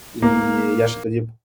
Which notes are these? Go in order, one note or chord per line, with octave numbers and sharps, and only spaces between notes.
A#3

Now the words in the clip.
І я ще тоді